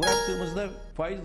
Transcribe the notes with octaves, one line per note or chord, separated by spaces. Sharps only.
A#4 G#5 A#5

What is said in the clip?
Bıraktığımızda faiz